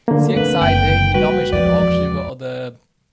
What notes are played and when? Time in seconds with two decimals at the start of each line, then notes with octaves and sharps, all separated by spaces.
0.08 D3 A#3
0.36 A3 C4 B4
0.61 F#1 G5
1.14 G3 F#4 B4
1.52 E2 F3 G#3 D5